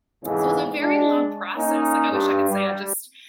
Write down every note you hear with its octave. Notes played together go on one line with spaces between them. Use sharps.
F2 G#2 C#3 E3 G#3 B3
G#3 D4
A#3 C#4 D#4
G2
G3